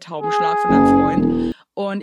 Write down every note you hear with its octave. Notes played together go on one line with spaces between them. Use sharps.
G#4
F#1
E1